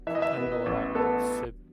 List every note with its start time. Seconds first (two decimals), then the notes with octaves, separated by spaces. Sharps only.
0.07 E3 E5
0.15 D#5
0.22 E5
0.37 B3
0.52 D#5
0.66 A1
0.95 B3 A4